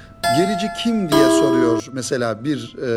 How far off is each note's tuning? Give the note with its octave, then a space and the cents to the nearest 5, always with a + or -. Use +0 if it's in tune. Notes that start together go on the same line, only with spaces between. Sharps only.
F5 -25 A5 -35
E4 -5 G4 +45 C6 +35